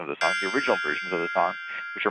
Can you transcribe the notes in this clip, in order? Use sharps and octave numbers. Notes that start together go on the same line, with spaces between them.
F6 G6 G#6 C7 D7 F7